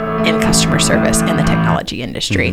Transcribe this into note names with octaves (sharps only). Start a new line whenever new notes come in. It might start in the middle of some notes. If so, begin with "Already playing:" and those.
Already playing: A1 A3 C#5
A3
A1
A2
A2
A1
A1